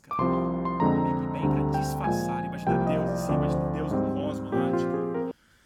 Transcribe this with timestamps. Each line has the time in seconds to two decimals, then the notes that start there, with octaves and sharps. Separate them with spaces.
0.11 D6
0.18 C2 C3 F3 C4 C6
0.33 C6
0.65 C6
0.80 F2 D3 G#3 C4 A#5
1.42 D2 D3 G3 C4 A#5
1.74 G5
2.04 A#2 F3 G#3 G#5
2.67 C2 C3 F3 A#3 G5
2.87 D#5
3.08 D5
3.29 D2 D3 F3 C4 D5
3.49 C5
3.91 G#2 G3 C4
4.52 A#2 F3 C4 G4
4.73 F4
4.94 G#4
5.14 C4 A#4